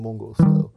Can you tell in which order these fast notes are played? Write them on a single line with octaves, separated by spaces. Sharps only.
E3 G3 D#3